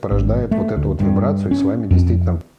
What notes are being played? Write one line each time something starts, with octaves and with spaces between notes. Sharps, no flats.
G#1
A3
D2
G2
C#4
F2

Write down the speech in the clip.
порождает вот эту вот вибрацию, и с вами действительно